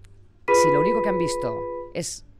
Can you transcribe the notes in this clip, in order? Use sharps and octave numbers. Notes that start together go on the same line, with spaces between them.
F4 G#4 B4 B5 B6 D#7